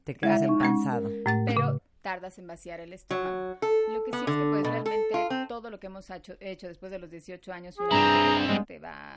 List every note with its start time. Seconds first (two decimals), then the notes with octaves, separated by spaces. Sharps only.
0.23 G#3 E4 E5
0.47 D#4 C#6
0.63 G#3 C#4
0.93 A#4
1.26 A2 A3 A6
1.57 C#3
3.11 F#3
3.62 A4
4.13 B3
4.27 D3
4.64 B2
4.86 A4
5.14 F4
5.30 C4
7.78 G#4
7.91 G2 C4 D4 E4 E5 A#5
8.48 G3 G#3 B3